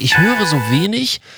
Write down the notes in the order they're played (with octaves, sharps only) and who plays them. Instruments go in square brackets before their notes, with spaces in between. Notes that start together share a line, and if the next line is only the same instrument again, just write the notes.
[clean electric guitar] B4 F#5 G#5 A5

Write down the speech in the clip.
Ich höre so wenig,